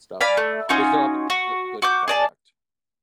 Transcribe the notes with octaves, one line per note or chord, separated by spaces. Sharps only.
D5 F5 G#5 B5
A3
C#4 D#4 F4 F#4
F#4
F#4 D6 G6
G#4 D5 A5